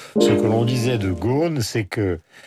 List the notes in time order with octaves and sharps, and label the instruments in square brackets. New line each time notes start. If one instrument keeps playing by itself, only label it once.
[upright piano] G#3 D4 F4 A#4